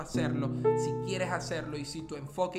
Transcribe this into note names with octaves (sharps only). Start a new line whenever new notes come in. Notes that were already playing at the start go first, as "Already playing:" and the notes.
B2 D#3
A4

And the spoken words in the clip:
a hacerlo, si quieres hacerlo y si tu enfoque